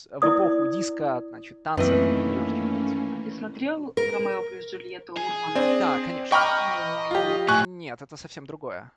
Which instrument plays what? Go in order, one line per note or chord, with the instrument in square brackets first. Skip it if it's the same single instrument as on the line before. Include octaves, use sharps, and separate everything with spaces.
[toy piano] E4 D5 D#6
[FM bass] F#2 [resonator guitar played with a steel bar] D#3 E3 [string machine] A3 A#3 C#4 [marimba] C4 B4
[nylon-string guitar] A#4
[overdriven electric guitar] G#4
[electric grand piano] C4 [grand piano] D4
[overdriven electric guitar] D#5 [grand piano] G5 D6 F6 [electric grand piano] A#5 B5 C#6
[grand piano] F4 G4
[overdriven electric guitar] A2 [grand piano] G#5 F#6 [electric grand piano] C#6